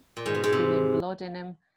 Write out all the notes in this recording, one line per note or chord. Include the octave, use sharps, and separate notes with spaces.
A#2
G#2
B2
G#2
C3